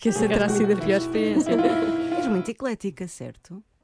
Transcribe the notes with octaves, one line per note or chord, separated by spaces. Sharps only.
G4
B2 F#3 A3 G#4
G4
F#4
F#4
E4
D#4
E4
F4
E4
F4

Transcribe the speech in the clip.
que essa terá sido a pior experiência. És muito eclética, certo?